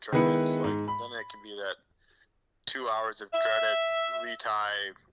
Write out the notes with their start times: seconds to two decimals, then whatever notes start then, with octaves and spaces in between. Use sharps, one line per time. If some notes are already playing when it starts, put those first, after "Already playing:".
0.12 D#3 G#3 B3 E4 B4 C#7
0.64 G#2
0.88 B5
3.32 E5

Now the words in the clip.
tournament. It's like then it can be that two hours of dreaded retie,